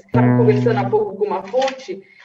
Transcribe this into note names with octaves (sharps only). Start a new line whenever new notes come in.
B2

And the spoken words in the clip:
Estava conversando há pouco com uma fonte